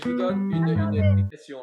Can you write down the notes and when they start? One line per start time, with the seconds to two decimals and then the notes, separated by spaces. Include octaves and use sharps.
0.05 B3
0.29 G3
0.53 E3
0.75 G#2
0.98 G2